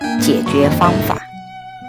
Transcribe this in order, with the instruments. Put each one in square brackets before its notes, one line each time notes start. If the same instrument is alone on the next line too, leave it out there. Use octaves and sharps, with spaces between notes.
[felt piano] A#3 D4 [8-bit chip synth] G5 G#5
[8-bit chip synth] G#2 B3
[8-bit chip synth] G2 D3 F#3 [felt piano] C#6
[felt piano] F#1 F2 D#3
[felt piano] C#2 A4 E5 [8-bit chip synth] F#2 A2 D#4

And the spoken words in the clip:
解决方法。